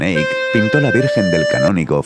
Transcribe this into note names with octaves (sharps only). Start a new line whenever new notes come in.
C5
D5